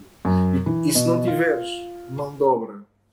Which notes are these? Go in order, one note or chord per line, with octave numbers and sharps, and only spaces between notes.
F#2
E3
B2
F4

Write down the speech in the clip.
e, e se não tiveres mão de obra